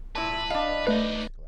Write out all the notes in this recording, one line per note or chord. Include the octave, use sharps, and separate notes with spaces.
A#2 E4 B4 A5
D4 D#5 F5
A3 D#4 B4 D5